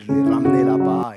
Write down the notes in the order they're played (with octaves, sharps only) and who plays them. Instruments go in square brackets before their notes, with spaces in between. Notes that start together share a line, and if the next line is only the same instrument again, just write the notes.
[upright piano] C#3 [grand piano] C#4
[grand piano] E4
[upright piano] C#3 [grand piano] F#4
[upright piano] F#3